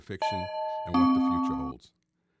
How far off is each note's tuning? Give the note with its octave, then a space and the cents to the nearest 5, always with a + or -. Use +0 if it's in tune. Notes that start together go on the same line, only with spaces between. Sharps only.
D#5 +0 A5 +0
C4 +0 A5 +0 C#6 +30